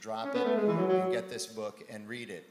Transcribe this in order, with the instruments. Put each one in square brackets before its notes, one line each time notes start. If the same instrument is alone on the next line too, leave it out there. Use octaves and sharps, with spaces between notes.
[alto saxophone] C#4
B3
A3
G#3
E3
F#3
F#3